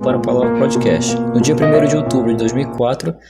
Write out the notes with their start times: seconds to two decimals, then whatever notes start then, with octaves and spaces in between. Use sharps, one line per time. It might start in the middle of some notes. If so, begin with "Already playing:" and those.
Already playing: A#2 G#3 B3
0.10 A#2
0.42 A#3
0.75 B2
1.09 A#3
1.41 B2
1.62 D#5
1.73 A#3 C#5 E5
2.06 A#2
2.39 A#3